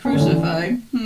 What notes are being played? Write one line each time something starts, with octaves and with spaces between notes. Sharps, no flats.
C#4
D3
E3